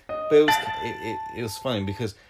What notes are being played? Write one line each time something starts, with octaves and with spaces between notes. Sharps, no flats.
D#5
A5 A6 D7 F#7